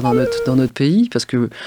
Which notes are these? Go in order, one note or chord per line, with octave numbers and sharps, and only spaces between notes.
G#5
A4
C5
A#4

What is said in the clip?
dans notre, dans notre pays Parce que